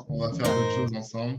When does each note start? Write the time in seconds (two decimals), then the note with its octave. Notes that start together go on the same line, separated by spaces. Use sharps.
0.09 D1 D3
0.32 D#3 F3 C#4
0.45 G2 A#2 A3 D#4 A#4 C5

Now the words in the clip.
On va faire d'autres choses ensemble.